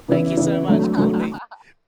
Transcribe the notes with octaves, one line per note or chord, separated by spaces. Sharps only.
C#3 E3 B3 E4
C#3 E3 B3 E4
D3 F#3 A3
D3 F#3 A3